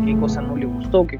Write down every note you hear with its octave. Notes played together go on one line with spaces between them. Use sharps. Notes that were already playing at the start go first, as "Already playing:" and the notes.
Already playing: F#2 C#3 A3
B3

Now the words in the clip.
qué cosa no le gustó, qué